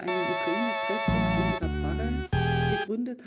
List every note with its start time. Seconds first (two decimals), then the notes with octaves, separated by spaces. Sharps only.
0.08 C#5 E5 A5
1.08 A1 F#3
1.63 D2 F#4
2.33 E1 G4 G#4 G5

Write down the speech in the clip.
einen Ukraine-Treffpunkt in ihrer Pfarre begründet